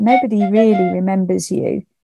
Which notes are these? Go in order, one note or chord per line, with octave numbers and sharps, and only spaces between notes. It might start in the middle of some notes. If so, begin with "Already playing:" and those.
F#5
F5
E5
F5